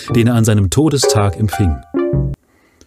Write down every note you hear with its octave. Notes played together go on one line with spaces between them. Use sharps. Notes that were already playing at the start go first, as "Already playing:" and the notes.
A#2 D3 D6
G4 G#4 B4 C#5 D5 G5
F5 G5 D6 F#6
C#4 F4 D5
B1 C#3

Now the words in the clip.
den er an seinem Todestag empfing.